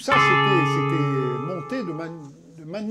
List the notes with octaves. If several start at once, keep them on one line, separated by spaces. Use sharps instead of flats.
C#3 G#4 A4 C6 D6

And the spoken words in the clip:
ça, c'était monté de main, de